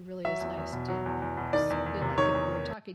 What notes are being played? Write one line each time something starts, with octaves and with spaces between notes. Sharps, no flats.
F#3 E5
E2
E2
B2
F#3
E2
E2
B2
D#3 D5
E2
E2
C3
D#3 C#5
E2